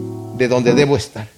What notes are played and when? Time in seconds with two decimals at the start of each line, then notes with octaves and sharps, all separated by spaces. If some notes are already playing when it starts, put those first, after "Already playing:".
Already playing: A2 F#3 C4
0.67 D3 F#3 B3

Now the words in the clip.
de donde debo estar.